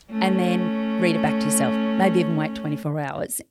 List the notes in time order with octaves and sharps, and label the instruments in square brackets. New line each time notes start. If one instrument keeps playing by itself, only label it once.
[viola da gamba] A3 C#4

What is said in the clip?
and then read it back to yourself. Maybe even wait 24 hours.